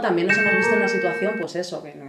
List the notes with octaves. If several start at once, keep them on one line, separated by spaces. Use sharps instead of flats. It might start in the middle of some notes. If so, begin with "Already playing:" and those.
Already playing: A3 A4
G#3 G#4 G6 A#6 C#7 E7
A3 A4
A#3 A#4